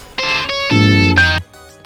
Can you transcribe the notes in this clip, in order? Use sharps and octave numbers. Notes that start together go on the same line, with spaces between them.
D3 C5
C#5
A#1 A4
D#3 D#4 G6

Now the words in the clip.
うん。